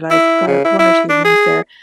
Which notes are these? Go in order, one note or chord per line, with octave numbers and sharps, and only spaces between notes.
E4
C#3
E4
E4
D4
G#4